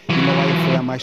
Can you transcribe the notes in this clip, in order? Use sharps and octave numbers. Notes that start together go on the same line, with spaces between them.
E3 F#3